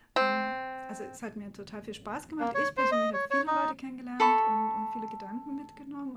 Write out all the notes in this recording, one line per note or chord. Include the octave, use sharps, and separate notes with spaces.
C4
A#3
C#5
C5
D#5
C#5
C#5
D#4
A4 B5 C#6